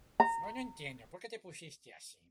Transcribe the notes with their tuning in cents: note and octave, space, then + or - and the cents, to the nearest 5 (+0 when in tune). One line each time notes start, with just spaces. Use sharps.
A#5 -25